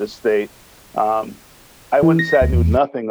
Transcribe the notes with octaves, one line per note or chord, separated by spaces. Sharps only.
E3
A#6
D2
E2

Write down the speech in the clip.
the state. Um, I wouldn't say I knew nothing